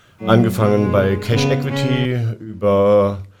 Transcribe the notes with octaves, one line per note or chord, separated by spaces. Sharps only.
A2 F#3
B2 G#3
C#3 B3
C#3 C#4